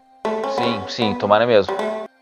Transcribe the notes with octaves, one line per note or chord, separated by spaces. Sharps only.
A3
C#4
B3
C#4
B3
G3
A3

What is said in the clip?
Sim, sim, tomara mesmo.